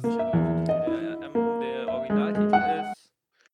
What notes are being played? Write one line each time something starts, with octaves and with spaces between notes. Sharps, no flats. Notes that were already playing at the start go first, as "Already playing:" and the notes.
A#3
E5
E2
D#5
E4
A#3
E5
G#3
G#3
F#5